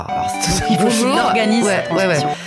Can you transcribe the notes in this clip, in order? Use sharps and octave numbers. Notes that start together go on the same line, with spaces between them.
G3 F#5
D4 G5
A3 F#5
F#5
C4 D5
F#3 F#5
F#5
B3 E5
G5
B2 E5
D5
F#3 E5
D3 F#5